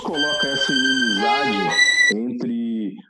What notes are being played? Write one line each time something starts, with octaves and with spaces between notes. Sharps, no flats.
G6
G#4
B6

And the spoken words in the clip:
coloca essa inimizade entre